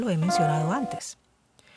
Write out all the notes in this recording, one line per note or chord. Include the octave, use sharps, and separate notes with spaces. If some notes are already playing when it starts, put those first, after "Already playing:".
D4
F4
B3